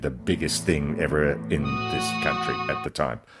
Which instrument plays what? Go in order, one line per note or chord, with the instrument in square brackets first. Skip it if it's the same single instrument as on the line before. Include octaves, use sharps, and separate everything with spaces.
[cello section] E2 A2
[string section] F#4 [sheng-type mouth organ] D#6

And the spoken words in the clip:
the biggest thing ever in this country at the time.